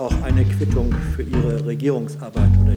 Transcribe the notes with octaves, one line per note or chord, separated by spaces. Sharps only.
E4
G2
D#1
D#3
D2
D3
F#1